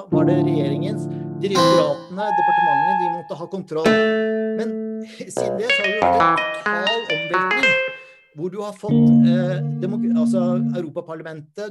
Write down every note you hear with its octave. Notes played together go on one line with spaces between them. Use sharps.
A2 D3 F3
E3 C4
G#5 A5
A3
B1
C#5
D#5
F2
E3
D#5
G#3
A#5
D5
F#3
G#4
C5
D3 A#3